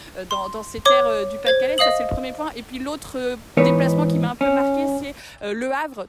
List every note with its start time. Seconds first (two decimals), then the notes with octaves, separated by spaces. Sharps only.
0.31 C6
0.85 C#5 D6 G7
1.47 C5 G#6
1.78 D#5 F5 D#6 F#7
3.57 G#2 E3 B3 D#4 B4 C#5
4.41 C#4